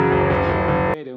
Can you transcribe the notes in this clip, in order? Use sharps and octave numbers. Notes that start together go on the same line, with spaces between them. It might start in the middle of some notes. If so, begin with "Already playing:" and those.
Already playing: F#2 C#3 E3 F#3
F#1
F#1
F#1
F#1